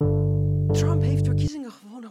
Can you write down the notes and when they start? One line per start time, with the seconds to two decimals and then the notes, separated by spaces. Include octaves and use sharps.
0.01 G1 G2 D3
0.69 G1 G2 D3